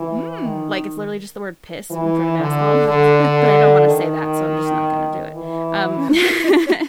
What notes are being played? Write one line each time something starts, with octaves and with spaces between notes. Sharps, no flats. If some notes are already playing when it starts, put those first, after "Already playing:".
Already playing: E3
D#3
E3
D3
D3
D#3
E3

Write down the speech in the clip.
Like it's literally just the word piss in front of asphalt. but I don't want to say that, so I'm just not going to do it. Um,